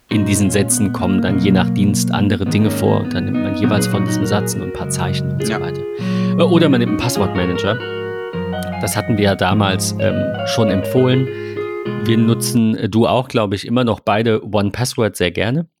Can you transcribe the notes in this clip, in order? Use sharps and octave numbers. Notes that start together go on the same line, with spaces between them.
A#2 G#3 D#4 F#4
C#4 F4
B3
A#3
B2 F#3 A#3
G#2 D#3 G#3 B3
D#4
A#3 C#4
A#3
B3
B3 D#4
A#2 F#3 B3 D#4
G#4 B4
D#4 F#4
D#4 F#4
F#4 A#4
G#4
F#4 A#4
F#2 C#3 G#3
F4 G#4
A#2 F#3
D#4 F#4
F4 G#4
D#4 F#4
C#4 F4
G#2 F3 G#3 F4 G#4
F#4 A#4
A#4
B4
F#4 A#4
F#2 F3 A#4
D#5 F#5
F5 G#5
F5
D#5 F#5
G#2 F3 G#3
C#5
B4 D#5
F#5
C#5 F5
C#5
F3 G#3 B4 D#5
G#2
A#4 C#5
G#4 B4
F4 G#4
F4 G#4
F4 G#4
B2 G#3 F4 G#4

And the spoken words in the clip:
In diesen Sätzen kommen dann je nach Dienst andere Dinge vor und dann nimmt man jeweils von diesem Satz nur ein paar Zeichen und so ja. weiter. Äh, oder man nimmt einen Passwortmanager. Das hatten wir ja damals ähm, schon empfohlen. Wir nutzen, äh, du auch, glaube ich, immer noch beide One Password sehr gerne.